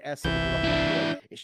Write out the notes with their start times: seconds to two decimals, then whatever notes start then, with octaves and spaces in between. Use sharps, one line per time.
0.24 G1 C2 E3 E5 G6
0.64 D4 E4